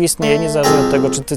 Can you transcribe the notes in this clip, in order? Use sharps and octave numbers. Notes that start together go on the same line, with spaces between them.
A3
C2 F2 G#4 A4 G5 A#5